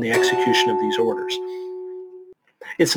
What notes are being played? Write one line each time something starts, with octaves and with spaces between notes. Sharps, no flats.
F#4 A5